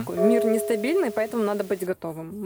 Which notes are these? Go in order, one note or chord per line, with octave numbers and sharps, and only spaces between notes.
G#4 E5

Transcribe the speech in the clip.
Такой мир нестабильный, поэтому надо быть готовым.